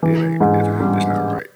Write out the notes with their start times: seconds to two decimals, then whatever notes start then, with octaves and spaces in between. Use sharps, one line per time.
0.03 E3
0.40 G#2
0.80 G3